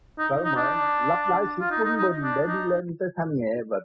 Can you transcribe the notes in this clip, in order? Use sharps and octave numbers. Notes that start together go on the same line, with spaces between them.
D#4
D#4
D4
F4
D#4
D#4
D#4
D4
D#4